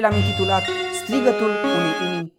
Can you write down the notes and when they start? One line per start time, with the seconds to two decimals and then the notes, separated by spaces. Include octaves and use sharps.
0.12 G2 F5
0.65 F#4 A#6
1.13 G#3
1.64 C#4 G#5